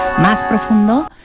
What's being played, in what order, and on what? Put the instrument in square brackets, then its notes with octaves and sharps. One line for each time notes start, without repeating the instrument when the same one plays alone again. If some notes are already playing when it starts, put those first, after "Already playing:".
Already playing: [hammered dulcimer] B3 C#4 [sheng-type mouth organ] F#4 C#5 F#5 A5
[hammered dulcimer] G#4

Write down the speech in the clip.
Más profundo,